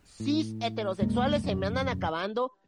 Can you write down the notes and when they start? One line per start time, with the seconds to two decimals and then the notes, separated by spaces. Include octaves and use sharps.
0.20 A2
1.01 C2 F#2 G#3 A#3
1.44 E1 F#2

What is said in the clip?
cis heterosexuales se me andan acabando